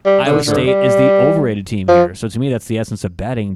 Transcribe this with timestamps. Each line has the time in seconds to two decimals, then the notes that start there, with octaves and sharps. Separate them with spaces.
0.06 G3
0.26 D3
0.47 D3
0.66 G3
1.88 F3